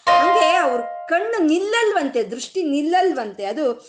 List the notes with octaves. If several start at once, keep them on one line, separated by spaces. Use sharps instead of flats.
D#5 F5 C6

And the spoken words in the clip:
ಹಂಗೆ ಅವ್ರ ಕಣ್ಣು ನಿಲ್ಲಲ್ವಂತೆ, ದೃಷ್ಟಿ ನಿಲ್ಲಲ್ವಂತೆ, ಅದು